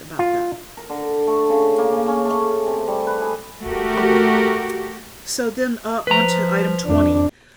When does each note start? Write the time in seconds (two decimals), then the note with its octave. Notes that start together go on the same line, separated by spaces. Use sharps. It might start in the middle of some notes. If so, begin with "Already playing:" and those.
0.19 F4
0.77 A#4
0.90 D3
1.27 A3
1.50 C#3
1.78 A#3
1.93 C#3
2.08 C#4
2.25 A3
2.66 C3
2.88 G3
3.07 B4
3.22 G#4
3.65 A3 F#4 G4 A#4
6.07 F3 B4 A#5
6.85 F2 D4